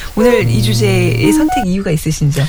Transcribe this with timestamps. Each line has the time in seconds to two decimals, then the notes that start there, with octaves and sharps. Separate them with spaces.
0.19 B4
0.41 A#2
1.23 D#4
1.48 F#5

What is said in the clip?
오늘 이 주제의 선택 이유가 있으시죠?